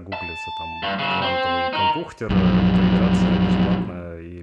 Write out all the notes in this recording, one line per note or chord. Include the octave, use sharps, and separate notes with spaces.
A5
G2
C#3 F#3
C4
D#4 A#4
A#1 F#2